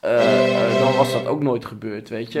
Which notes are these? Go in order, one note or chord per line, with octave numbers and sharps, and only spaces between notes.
B2 G3 B3 C5 E5
C5 E5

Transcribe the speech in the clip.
dan was dat ook nooit gebeurd, weet je.